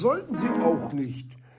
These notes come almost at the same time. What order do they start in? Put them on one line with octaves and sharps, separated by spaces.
D#4 B3 A#3 G#3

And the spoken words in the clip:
sollten sie auch nicht.